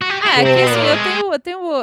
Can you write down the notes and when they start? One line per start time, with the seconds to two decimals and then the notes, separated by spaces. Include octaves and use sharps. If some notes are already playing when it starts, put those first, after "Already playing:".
0.01 F#4
0.10 G4
0.26 E4
0.46 C4
0.57 C4
0.68 B3
0.76 A#3
0.85 A3
0.93 G#3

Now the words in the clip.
É, é que assim, eu tenho, eu tenho.